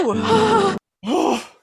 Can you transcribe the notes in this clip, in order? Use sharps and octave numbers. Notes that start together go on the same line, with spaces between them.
G2 A3
E3 B3
G3 A4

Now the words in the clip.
Oh,